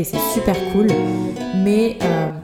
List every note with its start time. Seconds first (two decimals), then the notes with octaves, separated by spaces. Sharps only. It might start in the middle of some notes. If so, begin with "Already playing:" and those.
0.13 A3 C#4 E4
0.30 B2 C4
0.54 F#3 G4 C#5
0.88 A#2 D3 D#3 F#3 C#5
1.36 B3 E4
2.00 F3 G3 A3 A#3 G4